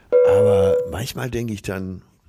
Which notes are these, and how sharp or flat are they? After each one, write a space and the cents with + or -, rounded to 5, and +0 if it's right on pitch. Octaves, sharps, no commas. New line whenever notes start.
B4 +0 D5 -45